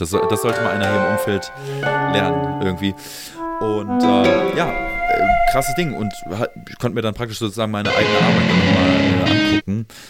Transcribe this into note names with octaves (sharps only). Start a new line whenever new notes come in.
E4 G4 A4 A5 C#6
A#2 F#4 F5
F3 F#4 C5 G5
C#3 G#4
D4 F#5
E4
B3
E4
F3 G3 C#5
F5
B4 C5
G#4 C5
F3 A3
F#2 B4
G#2 C#4
D#4